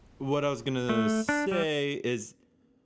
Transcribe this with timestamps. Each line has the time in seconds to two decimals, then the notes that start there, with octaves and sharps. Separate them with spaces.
0.89 A3
1.29 D4
1.51 G3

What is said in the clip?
what I was gonna say is,